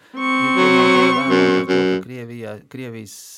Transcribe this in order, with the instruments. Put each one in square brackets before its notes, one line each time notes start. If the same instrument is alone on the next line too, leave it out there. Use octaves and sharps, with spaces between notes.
[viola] C4 C#6
[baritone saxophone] F#3
F#2
F#2